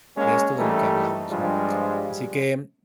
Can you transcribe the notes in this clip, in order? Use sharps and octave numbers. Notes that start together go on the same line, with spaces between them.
G#3 A#3 C#4
E3 G3 A3 A#3 D#4
G2 F3 G3 G#3 F4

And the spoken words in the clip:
de esto de lo que hablamos, ¿no? Así que